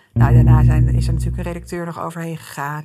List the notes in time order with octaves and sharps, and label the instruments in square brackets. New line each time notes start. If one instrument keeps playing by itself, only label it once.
[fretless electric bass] B1 A#2